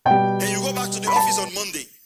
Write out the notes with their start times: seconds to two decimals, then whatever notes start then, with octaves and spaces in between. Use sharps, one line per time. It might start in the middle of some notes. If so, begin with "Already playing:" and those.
0.05 B2 G3 G5
1.07 B5
1.16 A5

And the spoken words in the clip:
Then you go back to the office on Monday.